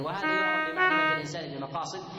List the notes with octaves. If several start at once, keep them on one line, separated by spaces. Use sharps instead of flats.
D#4
F#4
D#4